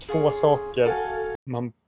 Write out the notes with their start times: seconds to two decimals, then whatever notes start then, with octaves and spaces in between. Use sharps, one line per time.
0.09 C#4 F4 G#4
0.85 F#4 A4 F5 G#5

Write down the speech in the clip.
två saker man